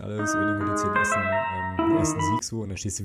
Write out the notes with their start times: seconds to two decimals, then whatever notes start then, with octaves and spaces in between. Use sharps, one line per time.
0.19 D#4
0.61 G#3
0.96 C5
1.12 E5
1.32 A#5
1.79 E4
1.92 D#3
2.19 B5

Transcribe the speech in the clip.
alles, Oerning holt jetzt hier den ersten, ähm, ersten Sieg so und dann stehst du